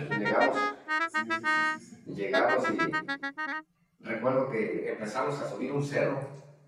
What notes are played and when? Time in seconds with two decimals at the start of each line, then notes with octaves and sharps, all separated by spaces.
0.11 A#4
0.25 A#4
0.40 A#4
0.55 G#4
0.89 D#4
1.00 E4
1.15 D#4
1.30 E4
1.45 D#4
2.33 C#4
2.48 D#4
2.64 E4
2.79 E4
2.93 D#4
3.08 C#4
3.23 C#4
3.38 D#4
3.47 C#4
3.53 D#4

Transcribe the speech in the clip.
llegamos, Sí, sí, sí, sí. sí. llegamos y recuerdo que empezamos a subir un cerro